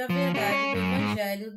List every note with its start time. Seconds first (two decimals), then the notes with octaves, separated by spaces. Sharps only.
0.09 F3
0.34 C#4 G4
0.50 C#4 C#5
0.74 F#2
0.99 G#2